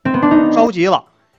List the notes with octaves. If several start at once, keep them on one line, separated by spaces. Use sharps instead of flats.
C4
B3
D4
D#4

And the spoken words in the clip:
着急了，